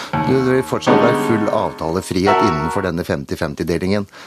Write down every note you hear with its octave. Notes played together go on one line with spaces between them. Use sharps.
D#2
D3 G3 G#3 B3 C#4 D#4
F#4 A#4 E5 A5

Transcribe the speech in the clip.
Det vil fortsatt være full avtalefrihet innenfor denne 50-50-delingen.